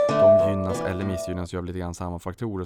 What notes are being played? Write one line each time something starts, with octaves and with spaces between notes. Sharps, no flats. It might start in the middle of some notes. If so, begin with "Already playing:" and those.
Already playing: D5
D3 A3
E2
E3 B3
A2